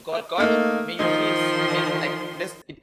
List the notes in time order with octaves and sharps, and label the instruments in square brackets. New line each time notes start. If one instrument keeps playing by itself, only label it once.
[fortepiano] A3 A#3 D#4
[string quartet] D#3 F3 C6 [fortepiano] D#4